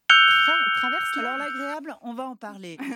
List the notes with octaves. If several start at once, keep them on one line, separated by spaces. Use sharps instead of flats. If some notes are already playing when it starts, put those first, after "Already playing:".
E6 F#6 G6 C#7 F7 G7